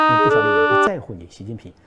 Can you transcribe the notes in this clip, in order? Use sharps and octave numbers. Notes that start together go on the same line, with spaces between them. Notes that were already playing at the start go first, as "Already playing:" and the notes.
Already playing: D#4
G#4
D4 A4
G#4
A4
G4